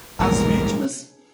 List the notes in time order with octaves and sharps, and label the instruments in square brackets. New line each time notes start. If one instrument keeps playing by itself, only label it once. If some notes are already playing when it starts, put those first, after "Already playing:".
[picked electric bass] A#1 E2 [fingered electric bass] G#2 G3 [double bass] G#3 [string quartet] A#4